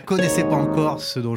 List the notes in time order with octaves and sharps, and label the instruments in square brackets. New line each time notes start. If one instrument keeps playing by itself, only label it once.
[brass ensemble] G#1 D#2 G#2 [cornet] D#4 [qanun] C#5